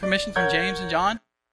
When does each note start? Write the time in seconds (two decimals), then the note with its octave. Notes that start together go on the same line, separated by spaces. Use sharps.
0.03 D5
0.36 A#4 C#5 F#5 G6 G#6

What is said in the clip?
permission from James and John?